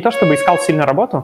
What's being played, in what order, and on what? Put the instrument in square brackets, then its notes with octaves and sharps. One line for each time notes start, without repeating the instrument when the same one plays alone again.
[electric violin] C#5